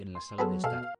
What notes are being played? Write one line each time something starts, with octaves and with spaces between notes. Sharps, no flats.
C6
F#3 B3 G#4 A4
B2 A4 F5 F6